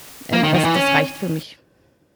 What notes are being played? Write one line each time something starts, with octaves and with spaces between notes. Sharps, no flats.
A#3
D#3
D#3
E3
C#4